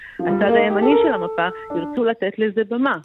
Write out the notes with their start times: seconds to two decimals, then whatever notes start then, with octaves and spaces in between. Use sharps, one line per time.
0.19 F3
0.29 G3
0.39 A3
0.48 A#3
0.57 D#4
0.70 G4
0.82 A4
0.91 A#4
1.00 A4
1.70 D4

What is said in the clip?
הצד הימני של המפה ירצו לתת לזה במה.